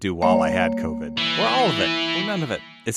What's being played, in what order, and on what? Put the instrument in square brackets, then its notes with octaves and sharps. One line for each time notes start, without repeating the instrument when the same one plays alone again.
[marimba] G3 A#3 C#5
[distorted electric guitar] E3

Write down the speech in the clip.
do while I had COVID, or all of it, or none of it? Is